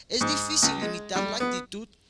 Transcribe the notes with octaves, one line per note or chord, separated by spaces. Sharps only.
G#2
C#2
G#3
G3
B3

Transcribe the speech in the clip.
Es difícil imitar la actitud